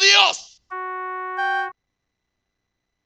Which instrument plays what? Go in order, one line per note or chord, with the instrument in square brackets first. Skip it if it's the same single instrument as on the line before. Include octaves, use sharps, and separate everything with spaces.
[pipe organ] F#4
[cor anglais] G5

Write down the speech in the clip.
Dios.